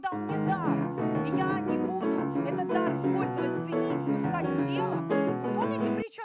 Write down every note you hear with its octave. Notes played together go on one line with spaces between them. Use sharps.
G#2
D#3 G#3
E2
C#3 E3 G#3
C#2
B2 A3 D#4
D#2
C#3 F#3
G#2
F#3 B3 D#4
F#3
A3 C#4 E4 A4
C#2
C#3 E3
F#3
A3 E4 B4
C#2
C#3 F#3
B2
F#3 B3 E4 B4
E3
B3 E4 A4 C#5
C#2
C#3 G#3
E2
D#3 F#3 C#4
C#3
F#3 C#4
E3
G#3 C#4 G#4 C#5
B2
G#3 B3
A2
G#3 B3 E4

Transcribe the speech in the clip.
дал мне дар, и я не буду этот дар использовать, ценить, пускать в дело. Вы помните притчу